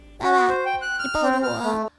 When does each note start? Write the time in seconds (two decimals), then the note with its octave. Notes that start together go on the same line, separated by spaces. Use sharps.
0.24 F#4
0.49 C5
0.65 G5
0.82 F#6
0.99 F6
1.23 C4
1.43 F6
1.65 A3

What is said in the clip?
：“爸爸，你抱着我，